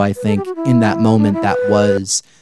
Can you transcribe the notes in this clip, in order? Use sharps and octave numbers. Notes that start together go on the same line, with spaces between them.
B4
A4
G4
F#4
E4
D4
E4
B4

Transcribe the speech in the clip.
I think in that moment that was,